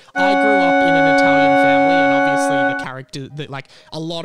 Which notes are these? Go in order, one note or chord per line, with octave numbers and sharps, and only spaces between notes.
C#4 F#5